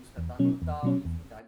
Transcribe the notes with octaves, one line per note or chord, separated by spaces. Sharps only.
E2
B2 F#3 C#4
E2
B2 F#3 C#4
E2